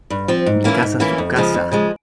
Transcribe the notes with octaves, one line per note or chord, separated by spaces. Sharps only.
G2
F3 C4
G#2
E3 A#3 C#4 E4
G#2
E3 A#3 C#4 E4
F2
C#3 F3 G#3
F2
C#3 F3 G#3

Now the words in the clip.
Mi casa, su casa.